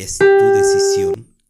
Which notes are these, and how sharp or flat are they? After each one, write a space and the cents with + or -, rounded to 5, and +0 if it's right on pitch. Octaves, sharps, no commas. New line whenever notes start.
G4 +10